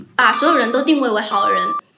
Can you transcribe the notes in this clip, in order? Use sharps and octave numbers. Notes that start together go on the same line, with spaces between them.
D#6
D6
D#6
D6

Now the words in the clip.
把所有人都定位为好人，